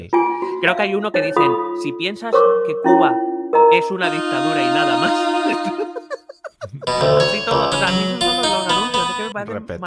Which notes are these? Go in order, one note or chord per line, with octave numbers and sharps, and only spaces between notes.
F4 G#4 G#5
F#4
E5 F5
D#4 C#5
F4 A4 F5 B5 D#6
A#4 C5 C#5 C#6 D6
C#4 E4 F4 C#5
A#4 D#5 A#5
D#4 F4
B2
D2
C#5
C#2
C#4
F#3
F4
D#4
B3
B3